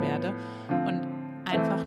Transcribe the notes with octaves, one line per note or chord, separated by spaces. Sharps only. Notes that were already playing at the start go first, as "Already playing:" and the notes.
Already playing: A2 F3 B3
D3 F3 C4 F4
E3 A3 C4 E4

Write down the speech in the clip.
werde und einfach